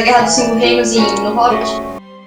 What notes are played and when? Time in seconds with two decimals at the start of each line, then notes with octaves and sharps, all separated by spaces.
0.17 E3 C4
0.38 D5
0.63 A#2
0.96 A#3 C#4 F#4
1.50 A3 F#4 A4 D#5